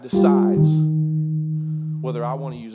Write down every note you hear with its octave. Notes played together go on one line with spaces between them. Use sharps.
G3 F4 G4
D#3